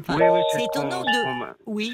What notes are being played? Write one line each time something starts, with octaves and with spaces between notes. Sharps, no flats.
A#4 C#5 D#5 A5
G#5 A6 F7 F#7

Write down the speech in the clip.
Enfin, oui, oui, c'est ce étonnant ce de- m'a- Oui.